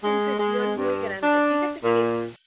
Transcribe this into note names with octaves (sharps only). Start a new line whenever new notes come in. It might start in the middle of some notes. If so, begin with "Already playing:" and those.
G#3
G#3
G2
D4
A#2